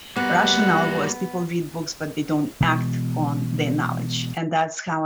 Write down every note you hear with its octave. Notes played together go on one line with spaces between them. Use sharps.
G3 A#3 B3 F#4 F#5
B2 E3 G#3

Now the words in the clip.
rationale was people read books, but they don't act on their knowledge, and that's how